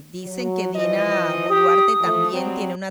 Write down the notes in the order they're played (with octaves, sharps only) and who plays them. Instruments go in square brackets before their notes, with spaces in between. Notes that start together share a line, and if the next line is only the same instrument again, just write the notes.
[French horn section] F#3
E3 F3 D#5
[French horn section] G4 [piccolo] D#6
[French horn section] F3 A3
F#3 G3 C4